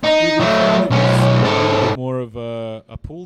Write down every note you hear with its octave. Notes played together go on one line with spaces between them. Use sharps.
D#4
F#3 A3
B1 C#4
G#2 A4